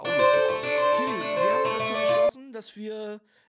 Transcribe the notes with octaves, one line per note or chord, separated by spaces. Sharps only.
D4
C5
A4
A3
D4
C5
A4
A3
D4
C5
A4
A3
A3
D5
F4